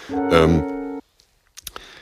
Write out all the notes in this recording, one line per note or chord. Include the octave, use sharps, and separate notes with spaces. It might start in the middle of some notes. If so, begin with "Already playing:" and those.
C#4 G4 A4 A#4 F#5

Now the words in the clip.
Ähm,